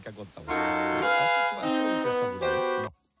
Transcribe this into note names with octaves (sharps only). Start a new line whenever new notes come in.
F#2 D#4 F4 F#4 A4
G#4 B4 F5
C4 D#4
B3
B3 F#4 G4 C5 G5